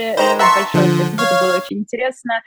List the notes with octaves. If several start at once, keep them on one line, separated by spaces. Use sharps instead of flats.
D#3 E3 C5 A#5
E5 F#5 A5 A#5 C6 C#6
D3 F3
C#5 F5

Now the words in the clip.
Э, большое спасибо, это было очень интересно.